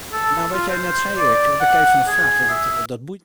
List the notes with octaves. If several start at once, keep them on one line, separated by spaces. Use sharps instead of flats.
A4
F4
C5
D5
F#5
G#4
E5